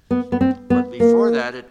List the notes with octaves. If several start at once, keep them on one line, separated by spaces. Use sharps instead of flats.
B3
B3
C4
B3
A#3